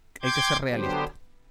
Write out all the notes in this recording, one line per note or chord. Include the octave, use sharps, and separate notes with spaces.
G5 C6 D6 G6 G#6
D3 F#3 B3 G4 C5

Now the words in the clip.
hay, que ser realista.